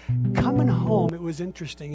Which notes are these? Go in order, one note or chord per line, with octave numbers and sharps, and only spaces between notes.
B2
G3
B3
B2
E3
A3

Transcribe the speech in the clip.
Coming home, it was interesting.